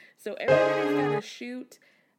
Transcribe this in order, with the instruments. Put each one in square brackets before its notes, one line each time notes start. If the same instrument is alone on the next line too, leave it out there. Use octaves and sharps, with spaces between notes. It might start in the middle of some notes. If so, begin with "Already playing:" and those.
[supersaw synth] D3 G#4 [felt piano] C5 D#5